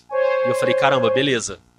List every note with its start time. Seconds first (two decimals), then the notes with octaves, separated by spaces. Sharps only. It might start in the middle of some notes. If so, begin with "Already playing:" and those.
0.09 C5 C#5 G#5